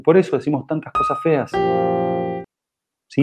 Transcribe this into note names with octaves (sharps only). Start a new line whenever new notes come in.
D#6
F#2 A#2 F3 G4